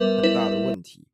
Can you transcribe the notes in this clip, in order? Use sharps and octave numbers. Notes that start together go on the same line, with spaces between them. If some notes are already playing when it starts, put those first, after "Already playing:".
Already playing: G3 B3 A#4 B4 E5
E4 B4